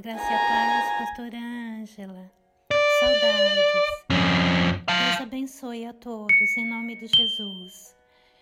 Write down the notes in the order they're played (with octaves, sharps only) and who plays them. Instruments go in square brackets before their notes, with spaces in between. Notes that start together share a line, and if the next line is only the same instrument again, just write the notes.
[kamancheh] G#5 A#5
[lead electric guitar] D5
F2 C#4
F5 A5
[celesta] C#7
G7